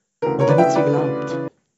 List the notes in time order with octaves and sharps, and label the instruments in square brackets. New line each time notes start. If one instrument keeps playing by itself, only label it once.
[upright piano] D2 C#3 E3 A#4
A#4 C#5
B4 D5
D2 C#3 E3 E5 G5
B4 D5
D2 C#3 E3
C#3 E3